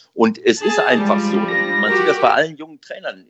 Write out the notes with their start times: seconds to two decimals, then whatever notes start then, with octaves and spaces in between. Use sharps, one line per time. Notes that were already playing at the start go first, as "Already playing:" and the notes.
0.60 G#4 A5
0.98 F3 G3 G#3
1.48 A#6
1.85 F#4 G4 A#4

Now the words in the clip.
Und es ist einfach so. Man sieht das bei allen jungen Trainern.